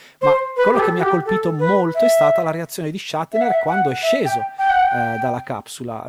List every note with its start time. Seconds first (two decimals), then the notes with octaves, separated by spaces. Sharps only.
0.22 C5
0.57 B4
0.73 G4
0.79 A4
0.97 F#4
1.02 G4
1.26 A4
1.59 B4
1.95 E5
3.33 E5
3.41 F#5
3.50 E5
3.68 F#5
4.03 E5
4.25 G5
4.59 G5
4.69 F#5
4.81 G5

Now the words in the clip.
Ma quello che mi ha colpito molto è stata la reazione di Shatner quando è sceso eh, dalla capsula.